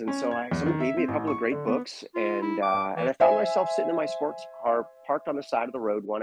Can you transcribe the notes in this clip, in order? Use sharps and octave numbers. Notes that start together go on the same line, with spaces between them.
C#4
G#6
E2
D#3
E5
C4
A1
C#6
D3
B3
F4
E4
D6
E3
C5 E5 G#5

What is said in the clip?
And so I, someone gave me a couple of great books, and uh, and I found myself sitting in my sports car, parked on the side of the road one